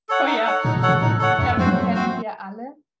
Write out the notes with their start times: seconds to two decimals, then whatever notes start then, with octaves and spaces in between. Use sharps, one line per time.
0.09 A4 C#5 F#5
0.27 D#4
0.45 A4 C#5 F#5
0.64 A2 D#4
0.76 A#2
0.83 A4 C#5 F#5
0.89 C3
1.01 A2 D#4
1.19 A4 C#5 F#5
1.38 F2 A3
1.57 F3 C4 F#4 C5
1.66 F#3
1.76 A3
1.94 C4 F#4 C5